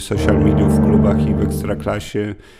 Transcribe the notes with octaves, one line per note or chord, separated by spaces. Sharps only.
D#2 D3 G3 A3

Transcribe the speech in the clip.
social mediów w klubach i w ekstraklasie,